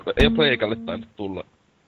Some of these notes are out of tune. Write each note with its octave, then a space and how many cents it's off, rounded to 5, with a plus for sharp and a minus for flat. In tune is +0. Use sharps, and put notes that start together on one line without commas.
A#3 -35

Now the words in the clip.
ei oo Pleikalle tainnut tulla